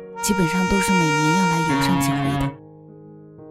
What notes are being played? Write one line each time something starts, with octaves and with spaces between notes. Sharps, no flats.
A#4
C#3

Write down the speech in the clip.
基本上都是每年要来游上几回的。